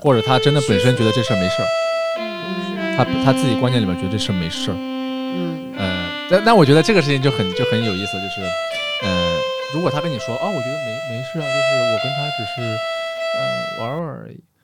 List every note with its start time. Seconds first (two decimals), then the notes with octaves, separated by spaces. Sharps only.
0.10 A4
0.69 B4
0.99 C5
1.28 E5
2.18 F4
2.78 E4
3.07 C4
3.67 C4
4.26 D4
4.56 C4
5.75 D4
6.35 E4
6.64 F4
7.24 A4
7.54 B4
7.83 F5
8.42 E5
8.72 D5
9.01 C5
9.61 C5
10.20 E5
11.39 E5
11.99 F5
12.59 E5
13.19 E5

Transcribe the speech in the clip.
或者他真的本身觉得这事儿没事儿，嗯是他他自己观念里面觉得这事儿没事儿。嗯呃，但但我觉得这个事情就很就很有意思，就是，呃，如果他跟你说，哦，我觉得没没事啊，就是我跟他只是，呃，玩玩而已。